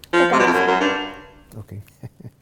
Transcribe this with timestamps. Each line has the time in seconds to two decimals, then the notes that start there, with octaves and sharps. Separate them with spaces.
0.13 F3
0.32 C3
0.39 B2
0.47 F2
0.53 F#2
0.67 F#2
0.80 G2